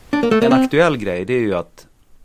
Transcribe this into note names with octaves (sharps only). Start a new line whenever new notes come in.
D4
A#3
A3
A#3
C4